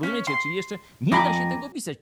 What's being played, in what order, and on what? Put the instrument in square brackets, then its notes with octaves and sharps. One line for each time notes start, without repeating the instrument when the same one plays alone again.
[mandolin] C#4
C6
[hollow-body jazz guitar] F2 B5 [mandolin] G#5 A#5 D6